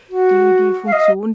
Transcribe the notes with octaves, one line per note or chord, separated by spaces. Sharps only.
F#4
F5
D#5